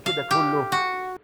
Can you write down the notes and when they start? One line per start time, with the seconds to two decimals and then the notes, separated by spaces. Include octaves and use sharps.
0.06 F5
0.31 G4
0.72 F#4